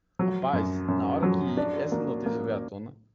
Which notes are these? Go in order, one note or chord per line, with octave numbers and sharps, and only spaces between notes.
F#3
F#2
F#2
F#3
D4
A#3
A#3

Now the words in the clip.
Rapaz, na hora que essa notícia veio à tona,